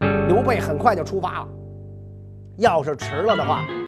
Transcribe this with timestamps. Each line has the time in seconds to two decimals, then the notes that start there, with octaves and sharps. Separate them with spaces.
0.01 G1 G3 C#4 G#4 A4
3.02 G#2 A3 F#4
3.13 G2
3.29 G3 A4 E5 B5 F6
3.42 G#2 A#3 C#4 G4
3.57 D#3 C5
3.69 A#3 B3 F4 G#4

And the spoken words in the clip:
刘备很快就出发了。要是迟了的话，